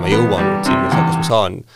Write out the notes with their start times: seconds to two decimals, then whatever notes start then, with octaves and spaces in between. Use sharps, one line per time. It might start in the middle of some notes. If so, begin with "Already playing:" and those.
Already playing: E2
0.12 B3
0.38 G3
0.65 C3
0.92 E2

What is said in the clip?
ma jõuan nüüd sinna, kas ma saan